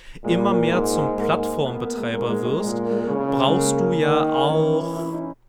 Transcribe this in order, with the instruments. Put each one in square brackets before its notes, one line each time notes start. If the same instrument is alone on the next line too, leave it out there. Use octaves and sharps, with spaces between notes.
[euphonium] A#2 [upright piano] G#3
[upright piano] A#3
[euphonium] G#2 [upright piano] A#3
[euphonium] G#2 [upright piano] A#3
[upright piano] B3
A#3
G#3
[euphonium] G#2 [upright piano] A#3
[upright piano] G#3
G#3
[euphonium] A#2 [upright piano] G#3
[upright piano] A#3
G#3
A#3
[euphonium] C#3 [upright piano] C#4
[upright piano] G#3
A#3
A#3
[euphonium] D#3
[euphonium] E3 [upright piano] C#4
[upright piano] E4
E4
C#4
D#4